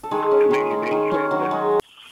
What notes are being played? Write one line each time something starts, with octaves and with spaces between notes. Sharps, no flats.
A4
D#3 G#3 G#4
C#4
D#3
G#3
D#3
C#4
D#3 F#3 F#4
G#3